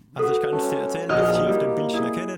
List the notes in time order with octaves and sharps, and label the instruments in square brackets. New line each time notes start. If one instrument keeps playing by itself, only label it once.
[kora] F#4 B4 [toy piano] A4
[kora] A3 [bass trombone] C#4
[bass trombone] A#1 [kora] F#4 G#4 [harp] D#5 F6
[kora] G3 E4 G4 [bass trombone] A#3
[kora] E4 G#4